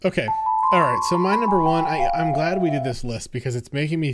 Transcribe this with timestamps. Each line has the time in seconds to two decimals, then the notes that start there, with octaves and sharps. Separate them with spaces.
0.28 A5
0.46 B5
0.63 C6
0.80 C#6
1.15 A#5
1.32 B5
1.48 G#5
1.66 G5
1.99 F5
2.34 E5
2.69 E5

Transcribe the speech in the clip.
Okay. All right. So my number one, I I'm glad we did this list because it's making me.